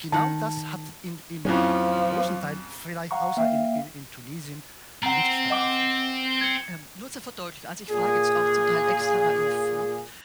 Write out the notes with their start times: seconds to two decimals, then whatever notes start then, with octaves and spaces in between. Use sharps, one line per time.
0.12 D#3 F#5 A5
1.45 F2 A2 F3 F#3 C#4
3.11 F5 F#5 A#5 C#6
3.37 A#3 E5 F5 G5
5.03 C4 F#5 A#5
5.50 D#5 F#5 D6
6.41 G#6 C#7
7.89 A#2 G#4